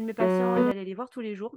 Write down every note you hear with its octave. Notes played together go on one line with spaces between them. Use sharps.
F#3
B3